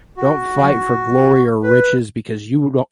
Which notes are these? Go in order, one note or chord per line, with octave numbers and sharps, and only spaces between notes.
F#4
B4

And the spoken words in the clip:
Don't fight for glory or riches because you don't.